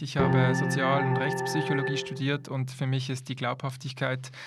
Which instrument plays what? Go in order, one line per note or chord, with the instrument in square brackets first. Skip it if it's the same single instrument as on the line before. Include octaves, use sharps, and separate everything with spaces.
[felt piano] C3 [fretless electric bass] F3 [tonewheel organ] G4 A5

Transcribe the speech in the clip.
Ich habe Sozial- und Rechtspsychologie studiert und für mich ist die Glaubhaftigkeit